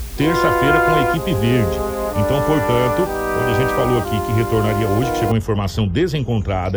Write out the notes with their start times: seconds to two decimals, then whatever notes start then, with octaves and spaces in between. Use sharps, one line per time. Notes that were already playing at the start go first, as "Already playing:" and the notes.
0.18 B2 B3 F4
1.13 C3 F3 G#3 C4 G4
2.09 D3 G3 D4
3.06 G3 B3 D#4 G4
4.02 G3 D4 F4
4.99 D#3 B3 F4